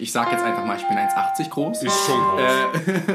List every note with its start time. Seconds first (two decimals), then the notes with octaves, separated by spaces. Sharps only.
0.23 F4 C6
0.82 G5
1.59 D#5
1.87 G3 C6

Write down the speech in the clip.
Ich sag jetzt einfach mal, ich bin 1,80 groß. Ist schon groß. Äh,